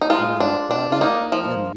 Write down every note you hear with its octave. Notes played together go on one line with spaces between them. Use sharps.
D#4
G#3 F4
D4
D4
F4
A#3 D#4
F3